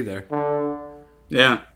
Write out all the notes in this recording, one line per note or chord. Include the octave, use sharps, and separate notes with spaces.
D3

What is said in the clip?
there. Yeah,